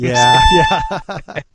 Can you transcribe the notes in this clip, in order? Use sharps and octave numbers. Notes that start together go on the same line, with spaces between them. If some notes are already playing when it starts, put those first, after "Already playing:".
A5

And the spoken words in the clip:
Yeah, yeah.